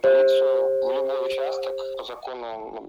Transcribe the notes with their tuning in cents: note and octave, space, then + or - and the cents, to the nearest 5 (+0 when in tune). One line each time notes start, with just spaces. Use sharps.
G4 +20 C5 +30